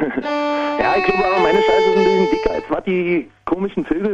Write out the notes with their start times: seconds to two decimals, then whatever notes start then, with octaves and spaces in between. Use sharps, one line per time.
0.22 D4
0.80 F#4
1.37 A4
1.94 A4